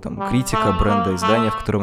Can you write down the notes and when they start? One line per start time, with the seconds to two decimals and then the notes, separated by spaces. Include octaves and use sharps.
0.18 G3
0.53 A3
0.88 A#3
1.22 A3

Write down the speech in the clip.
там, критика, бренда, издания, в котором